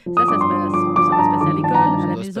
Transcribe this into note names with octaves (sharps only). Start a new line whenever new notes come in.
F3
D#6
G2 D6
C6
G2
F3 D6
F3 D6
A5
G2 A#5
D#3 D6
G2 A5
A#5
G2